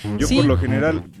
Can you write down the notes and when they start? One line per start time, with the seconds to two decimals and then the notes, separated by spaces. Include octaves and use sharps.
0.04 G#2
0.19 G#1
0.38 B2
0.49 F2
0.68 A2
0.87 F2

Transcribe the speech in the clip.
Yo por lo general